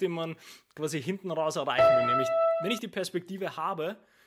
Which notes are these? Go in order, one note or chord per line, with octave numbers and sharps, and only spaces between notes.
E5